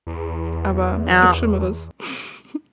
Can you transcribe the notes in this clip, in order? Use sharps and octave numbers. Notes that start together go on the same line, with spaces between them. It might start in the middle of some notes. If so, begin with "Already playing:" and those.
E2